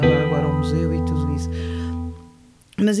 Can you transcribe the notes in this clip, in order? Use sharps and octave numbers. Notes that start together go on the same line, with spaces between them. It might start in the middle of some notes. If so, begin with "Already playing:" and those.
E2 B3 A4 G5 B5 D#6